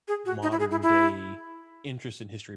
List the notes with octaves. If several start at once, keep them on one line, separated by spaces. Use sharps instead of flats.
G#4
F#4
D#4
E4
G#4
E4
E4